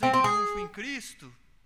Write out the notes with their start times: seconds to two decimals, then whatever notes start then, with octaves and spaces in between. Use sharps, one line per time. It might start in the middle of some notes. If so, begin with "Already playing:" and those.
0.03 C4
0.13 C4
0.24 G#4